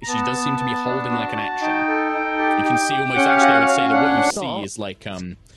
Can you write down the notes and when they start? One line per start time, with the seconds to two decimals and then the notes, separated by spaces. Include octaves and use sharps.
0.03 A#5
0.08 B3 A5
0.34 B3
0.59 B3
0.85 D4
1.10 F#4
1.36 F#4
1.61 D#4 G5
1.88 A4
2.13 D#4
2.39 G4
2.65 G4
2.91 G4
3.15 C#4 F#5
3.28 F5
3.41 F#4 F#5
3.54 F5
3.66 C#4
3.85 F5
3.92 D4 F#5